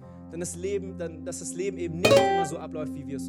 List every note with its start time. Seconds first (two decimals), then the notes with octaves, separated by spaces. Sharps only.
2.05 D#5
2.11 C#5
2.17 G4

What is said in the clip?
dann das Leben, dann, dass das Leben eben nicht immer so abläuft, wie wir es